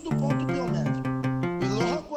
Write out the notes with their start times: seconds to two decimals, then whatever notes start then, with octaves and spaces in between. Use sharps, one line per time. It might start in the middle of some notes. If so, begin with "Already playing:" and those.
0.11 D2
0.30 C3
0.49 F3
0.68 D2
0.86 C3
1.05 C3
1.24 C3
1.43 F3
1.62 C3
1.80 F3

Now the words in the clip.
do ponto biométrico. E logo